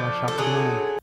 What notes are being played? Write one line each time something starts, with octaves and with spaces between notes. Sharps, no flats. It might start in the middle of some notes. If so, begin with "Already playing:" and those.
Already playing: D3 F3 A3
A4
D3 F#3 A3 G#4